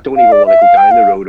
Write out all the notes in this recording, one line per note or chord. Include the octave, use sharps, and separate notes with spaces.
F5
D5
E5
F5
G5
F5